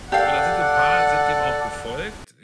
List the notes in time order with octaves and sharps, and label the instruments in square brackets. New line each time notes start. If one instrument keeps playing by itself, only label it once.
[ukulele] G4 F5 [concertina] A4 D5 [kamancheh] F#5